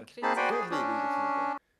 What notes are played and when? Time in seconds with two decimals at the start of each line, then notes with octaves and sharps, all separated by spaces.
0.23 A#3 C4 D#4 G#4 A5 B5
0.37 F#4 C5 D5 G5 G#5 B5
0.51 G#4
0.71 C#4 D4